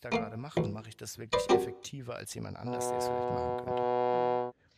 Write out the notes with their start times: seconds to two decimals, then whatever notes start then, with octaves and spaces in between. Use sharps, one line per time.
0.12 A3 A#3 F5
0.57 A1
1.33 B4 C5 D5 D#5
1.49 C4 D4 F#4 G4 A#4
2.67 B2
3.67 B2